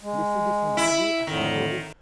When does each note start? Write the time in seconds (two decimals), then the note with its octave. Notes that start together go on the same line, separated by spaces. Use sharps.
0.03 G#3
0.77 E4
1.27 F2 A2 D3 D#3